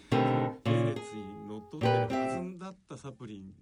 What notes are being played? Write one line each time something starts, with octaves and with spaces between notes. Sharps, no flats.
B2 D3 D#3 A3 C4 G4
A#2 C#3
G#4
A#2 G4 B4
C4 G4 E5